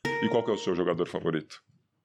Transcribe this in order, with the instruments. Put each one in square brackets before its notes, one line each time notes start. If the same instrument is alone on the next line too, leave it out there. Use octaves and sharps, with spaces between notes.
[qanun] A#4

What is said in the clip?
E qual que é o seu jogador favorito?